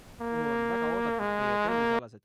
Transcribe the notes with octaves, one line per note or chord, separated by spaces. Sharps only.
A#3
G#3
A#3